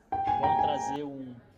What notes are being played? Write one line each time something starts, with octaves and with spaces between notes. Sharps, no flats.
G5
G#5
G5 A#5
G#5